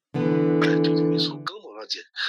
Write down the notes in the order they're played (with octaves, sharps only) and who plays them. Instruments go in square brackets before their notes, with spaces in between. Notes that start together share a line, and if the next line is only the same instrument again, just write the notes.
[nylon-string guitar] D3 E3 B3